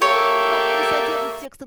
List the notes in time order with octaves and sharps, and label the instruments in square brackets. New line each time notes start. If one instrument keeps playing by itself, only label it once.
[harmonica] A#3 A4 E5 [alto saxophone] G4 [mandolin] C#5